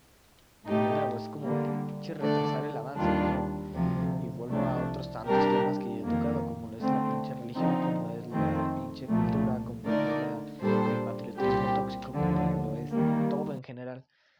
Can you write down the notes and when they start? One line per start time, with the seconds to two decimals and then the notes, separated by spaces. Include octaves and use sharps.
0.68 A2 A3 D#4 G4
1.45 D3 G3 A#3
2.21 D3 A3 D4 A4 D5
2.97 D#2 D#3 G3 D4 F4
3.74 D2 C3 F3
4.51 C2 C3 F3 A3 D4
5.27 C3 G3 D4 G4 A#4
6.04 F2 D#3 A#3
6.80 D3 A3 C4
7.56 D3 F3 C4 D#4
8.33 F2 D#3 A3 C4
9.10 C2 A#2 F3 A3
9.87 D3 A3 D#4 A#4 D5
10.62 A#2 G3 D4 A4 C5
11.39 C2 A#2 G3 C4 G4
12.16 D#2 D3 F3
12.93 D#3 G3 A#3